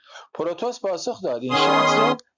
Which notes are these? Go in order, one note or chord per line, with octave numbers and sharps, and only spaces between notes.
D#3 B3 C#4 G#4 C6 D#6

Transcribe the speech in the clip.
پروتوس پاسخ داد این شخص را